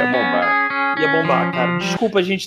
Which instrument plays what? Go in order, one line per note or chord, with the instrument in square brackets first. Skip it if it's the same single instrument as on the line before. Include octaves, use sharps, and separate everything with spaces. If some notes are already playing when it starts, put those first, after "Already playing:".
Already playing: [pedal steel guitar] B3
C#4
G#4
C#4
C#4
F3
F3
G3